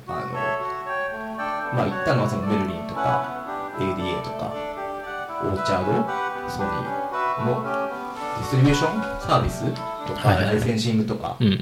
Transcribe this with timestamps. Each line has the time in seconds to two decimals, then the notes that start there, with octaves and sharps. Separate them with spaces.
0.08 F#4
0.33 A4 C#5 E5
0.60 F#4
0.86 C#5 G5
1.12 A3
1.38 D4 A4 D5 G5
1.64 B3
1.90 F#4 C#5 F#5
2.17 E4
2.42 A4 D5
2.68 A3
2.95 C#4 E4 B4 F#5
3.20 B3
3.46 D4 G4
3.73 E4
3.98 A4 D5
4.25 A3
4.50 D4 A4 D5
4.77 G4
5.03 D5 F#5
5.28 E4
5.56 B4 E5
5.81 C#4
6.07 G4 B4 F#5
6.34 B3
6.59 D4 G4 B4
6.85 C#4
7.11 F#4 B4 E5
7.38 A3
7.63 C#4 G4
7.90 B3
8.16 D4 A4
8.42 F#4
8.68 B4 F#5
8.94 C#4
9.20 G4 D5
9.46 A3
9.73 E4 A4
9.99 D4
10.25 F#4 C#5 F#5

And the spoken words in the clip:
あのまあ行ったのはそのメルリンとか ADA とか オーチャードソニーのディストリビューションサービスとか、ライセンシングとか、